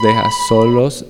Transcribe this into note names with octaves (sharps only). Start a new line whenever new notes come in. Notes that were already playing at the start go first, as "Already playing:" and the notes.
Already playing: B5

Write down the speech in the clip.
dejas solos